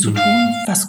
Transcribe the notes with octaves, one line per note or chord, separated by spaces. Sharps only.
F5